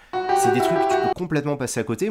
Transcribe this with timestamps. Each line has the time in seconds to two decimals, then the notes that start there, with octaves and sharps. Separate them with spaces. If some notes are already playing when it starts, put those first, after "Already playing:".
0.13 F#4
0.29 G4
0.44 F#4
0.60 E4
0.76 G4
0.91 F#4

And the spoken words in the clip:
c'est des trucs que tu peux complètement passer à côté.